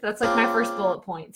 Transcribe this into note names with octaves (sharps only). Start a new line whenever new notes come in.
C#3 A#3 C4 D4 F4 A#4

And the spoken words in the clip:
That's like my first bullet point.